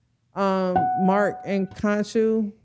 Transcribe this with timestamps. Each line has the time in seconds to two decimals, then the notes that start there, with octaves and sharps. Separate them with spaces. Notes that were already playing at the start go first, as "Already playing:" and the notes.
0.76 F#5